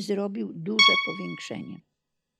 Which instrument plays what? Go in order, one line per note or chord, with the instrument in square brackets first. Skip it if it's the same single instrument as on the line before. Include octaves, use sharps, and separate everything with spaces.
[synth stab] C#6